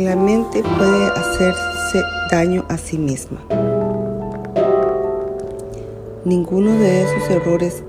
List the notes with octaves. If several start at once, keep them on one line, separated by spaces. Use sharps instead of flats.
F4 G4
E2 G2 D#4 F4 F#4
F4 B4 D5 F5
F4
B2 G3 E4 G#4 E5
F#4 G4 C5 D#5 E5
D3 B4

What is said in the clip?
la mente puede hacerse daño a sí misma. Ninguno de esos errores